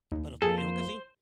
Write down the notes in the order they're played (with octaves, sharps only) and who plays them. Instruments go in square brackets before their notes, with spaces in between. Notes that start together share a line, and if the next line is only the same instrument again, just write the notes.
[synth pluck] D#2
[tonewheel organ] F2 F3 A#3 [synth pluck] G#4 [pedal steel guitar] A4
[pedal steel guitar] C5